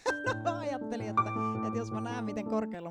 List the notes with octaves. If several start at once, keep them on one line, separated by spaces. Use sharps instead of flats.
D4 G6
A2
D4
D4
A3
A2
A2 D6
A3
A2
A2
A2
A3
D4
A3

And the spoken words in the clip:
mä ajattelin että, että jos mä näen, miten korkealla